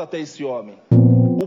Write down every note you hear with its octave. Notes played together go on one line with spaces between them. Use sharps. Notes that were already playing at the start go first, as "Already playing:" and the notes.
A#2 F3 B3 C4